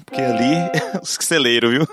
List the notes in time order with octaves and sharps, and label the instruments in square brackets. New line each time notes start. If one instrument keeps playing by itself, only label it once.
[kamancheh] C4 F5